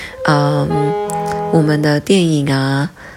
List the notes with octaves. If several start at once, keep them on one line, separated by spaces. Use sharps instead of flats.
C5
G#3 G#4
E3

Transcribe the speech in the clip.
嗯我们的电影啊